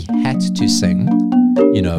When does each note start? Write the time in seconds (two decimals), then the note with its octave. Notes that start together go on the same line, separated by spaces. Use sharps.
0.09 A#3 D4
0.34 F#3
0.59 A#3 D4
0.83 F#3
1.07 A#3 D4
1.32 B3
1.56 D4 G4 A#4 C#5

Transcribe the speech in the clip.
had to sing, you know.